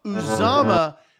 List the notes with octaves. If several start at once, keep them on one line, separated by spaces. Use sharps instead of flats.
A2
G2
A2
G2
B2
A2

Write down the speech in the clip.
Uzama,